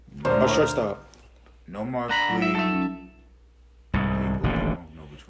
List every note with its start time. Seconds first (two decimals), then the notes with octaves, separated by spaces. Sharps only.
0.25 D2 A#2 A#4 C5 C#5 A5
2.09 D3 A#5 B5 F#6
2.29 F#3 F4
2.42 E5
2.55 F#3 D#4 A4 E5
2.72 C#4
3.94 C2 G#2
4.43 D#1 A1 A#2 D3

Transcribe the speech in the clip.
Nomar, Or shortstop? Nomar played. Played both. I don't know which one.